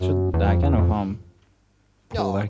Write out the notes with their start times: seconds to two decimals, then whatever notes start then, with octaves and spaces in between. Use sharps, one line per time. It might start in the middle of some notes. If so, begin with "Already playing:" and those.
Already playing: F#2
0.33 E2
0.48 F2
0.63 E2
0.78 F2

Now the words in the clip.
Så det här kan nog fan påverka